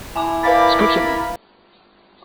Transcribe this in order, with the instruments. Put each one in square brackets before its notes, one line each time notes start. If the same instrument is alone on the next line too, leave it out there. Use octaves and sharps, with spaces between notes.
[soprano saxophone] E4 [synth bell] G#5 A5 D6
[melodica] A#4 B5 [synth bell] B4 F5 A6 [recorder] D6